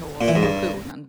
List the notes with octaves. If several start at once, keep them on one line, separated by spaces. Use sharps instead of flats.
A#2
E3
G#2
G2